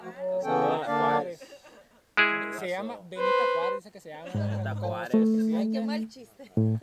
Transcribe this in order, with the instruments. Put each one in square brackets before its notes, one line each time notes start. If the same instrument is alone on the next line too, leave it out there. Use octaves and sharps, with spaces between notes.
[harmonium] F3 A3 F#4
F#3
C#3 E3 B3 C#4 A4 G5
D3 A#3 D4 D5 F5
[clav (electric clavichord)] G#3 E4 G#4
[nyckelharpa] B4 C5
[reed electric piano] G#2
A3
A2